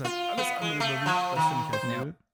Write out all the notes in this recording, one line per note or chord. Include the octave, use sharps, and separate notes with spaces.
F4
B3
G#3
A3
F3
D#3
C5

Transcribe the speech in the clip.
halt alles andere überwiegt, das finde ich halt cool. Ja.